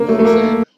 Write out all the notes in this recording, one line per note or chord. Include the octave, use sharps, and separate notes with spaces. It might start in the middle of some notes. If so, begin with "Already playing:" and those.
Already playing: A#3
A3
A3
A#3